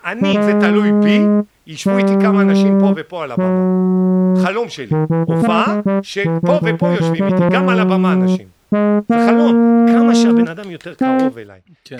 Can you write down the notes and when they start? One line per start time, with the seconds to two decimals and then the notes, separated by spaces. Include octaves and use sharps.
0.21 G3
0.33 G#3
1.86 G3
3.37 F#3
4.91 D#3
5.10 E3
5.28 E3
5.42 A#3
5.47 A3
5.66 G#3
5.86 G3
6.24 E3
6.43 F3
6.62 E3
6.82 F3
7.00 E3
7.19 G3
7.29 F#3
7.39 F3
7.49 F#3
8.72 G#3
9.10 A#3
11.01 C4